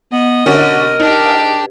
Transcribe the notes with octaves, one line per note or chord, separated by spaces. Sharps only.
B3 D#5
D3 C#4 F#4 A#4
D4 D#4 G4